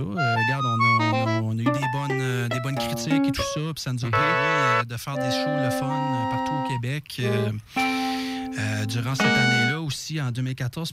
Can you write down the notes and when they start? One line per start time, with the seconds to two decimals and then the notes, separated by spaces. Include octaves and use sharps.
0.19 F5
0.37 A5
0.58 D#6
0.80 C#6
0.99 D#4
1.12 C4
1.25 E4
1.66 D4
1.83 A5
2.10 G4
2.51 E5
2.76 A#2
3.10 C#4
3.39 C#5
4.13 A4 B4 C#5 E5
5.14 C4 D5
5.89 A#5
7.21 G#3 G4
7.76 C4 A4 G5
9.20 G#3 A#3 F#5